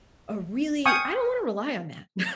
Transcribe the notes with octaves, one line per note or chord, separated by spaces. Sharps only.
F5 G5 G#5 C#6 D#6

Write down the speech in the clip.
a really i don't want to rely on that.